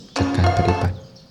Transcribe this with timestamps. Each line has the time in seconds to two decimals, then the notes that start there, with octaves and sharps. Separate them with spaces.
0.16 C#4 F4
0.44 F4 F5
0.68 A4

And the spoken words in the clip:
จากการปฏิบัติ